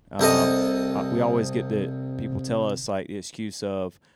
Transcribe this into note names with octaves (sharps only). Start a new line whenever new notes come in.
C2 A4 D#5